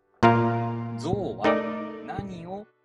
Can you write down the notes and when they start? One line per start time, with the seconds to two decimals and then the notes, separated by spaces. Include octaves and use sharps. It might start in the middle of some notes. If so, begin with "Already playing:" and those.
0.23 A#2 A#3 F4 A#4 F5
1.44 A3 D#4 A#4 D5